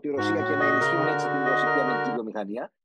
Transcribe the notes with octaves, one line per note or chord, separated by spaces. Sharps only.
G#2 F#4
A2 F#4
A#2 D#5
C#3 A#4
D#3
D3 F#4
F#4
D#5
A#4
F#4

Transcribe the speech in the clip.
τη Ρωσία και να ενισχύουν έτσι την ρωσική αμυντική βιομηχανία.